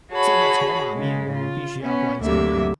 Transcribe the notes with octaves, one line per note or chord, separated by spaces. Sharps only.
F#4 G#4 C#5 A5 B5
C#3 G#3
F4
B3 C#4
D2 C3 F#3 A#3 E5